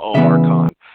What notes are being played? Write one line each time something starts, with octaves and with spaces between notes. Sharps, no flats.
C#3 E3 B3 E5